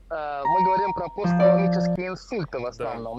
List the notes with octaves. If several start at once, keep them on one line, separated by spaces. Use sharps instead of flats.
A#5
F3
D5